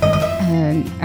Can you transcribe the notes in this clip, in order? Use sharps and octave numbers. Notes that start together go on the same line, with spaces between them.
G1 G2 D#3 G#3 D#5
D#5
E5